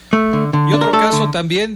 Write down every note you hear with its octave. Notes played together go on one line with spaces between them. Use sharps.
A3
D3
D3
D4
A#4
A3 A4
D3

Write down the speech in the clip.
Y otro caso también